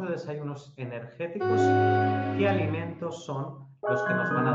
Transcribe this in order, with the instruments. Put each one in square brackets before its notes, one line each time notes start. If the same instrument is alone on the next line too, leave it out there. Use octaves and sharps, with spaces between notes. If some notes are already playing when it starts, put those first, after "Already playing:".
[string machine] G#2 C#4 [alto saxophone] F#4
[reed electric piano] G#4 D#5 E5 G#5 C#6 F#6
D#3 F#3 C6 F#6 G#6
C#3 B3 D4 A#4 D#6 G6